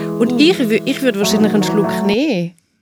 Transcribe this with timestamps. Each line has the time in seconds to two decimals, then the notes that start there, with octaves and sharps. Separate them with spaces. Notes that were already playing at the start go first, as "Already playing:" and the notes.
Already playing: E3 G#3
1.22 F#3 A3
1.31 G#3
1.37 D#3 F#3
1.54 D#3
1.61 F#3
1.68 E3
1.84 F#3 A3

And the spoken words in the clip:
Und ich, wü- ich würde wahrscheinlich einen Schluck nehmen.